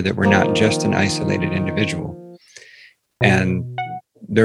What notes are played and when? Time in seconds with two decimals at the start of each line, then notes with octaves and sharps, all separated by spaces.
0.23 D#3 F3 A#3
3.21 B2
3.78 F#5